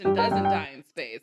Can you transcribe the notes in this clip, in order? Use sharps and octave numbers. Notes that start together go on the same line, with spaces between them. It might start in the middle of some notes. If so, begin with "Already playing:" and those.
G2 G4
A#4
G2 G5
G5